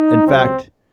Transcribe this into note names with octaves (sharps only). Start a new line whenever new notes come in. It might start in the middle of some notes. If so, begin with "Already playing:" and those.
Already playing: D#4
C#2 C3 F#3 C4